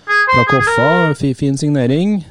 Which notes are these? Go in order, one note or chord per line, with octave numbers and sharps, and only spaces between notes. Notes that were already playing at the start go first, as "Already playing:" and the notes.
G#4
C5
G#4
G#4
A#4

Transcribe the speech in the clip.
fra Koffa. Fin signering.